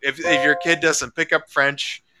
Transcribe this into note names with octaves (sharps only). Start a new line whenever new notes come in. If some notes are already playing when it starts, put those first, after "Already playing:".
C5 F5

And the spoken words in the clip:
If if your kid doesn't pick up French